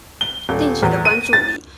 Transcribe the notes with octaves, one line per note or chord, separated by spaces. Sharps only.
G7
D#1
E2
D#7
A6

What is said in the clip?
定期的关注你